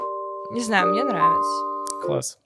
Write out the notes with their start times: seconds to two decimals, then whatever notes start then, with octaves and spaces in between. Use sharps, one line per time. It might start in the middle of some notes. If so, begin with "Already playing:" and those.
Already playing: G4 A#4 D5 C6
0.78 D4 G4 A#4 D5 D#6
1.20 C6
2.03 F4 A4 C5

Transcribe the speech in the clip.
не знаю, мне нравится. Класс.